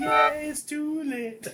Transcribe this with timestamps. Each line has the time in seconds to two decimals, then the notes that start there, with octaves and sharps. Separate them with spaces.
0.01 F#5
0.06 A4
0.11 G5
0.15 D#5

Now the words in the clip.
Yeah, it's too late.